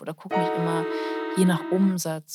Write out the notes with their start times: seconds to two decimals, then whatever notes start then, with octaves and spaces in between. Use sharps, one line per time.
0.31 D#4 E4 F#4 A4 D#5 F#5 A#5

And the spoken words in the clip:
oder gucke nicht immer je nach Umsatz,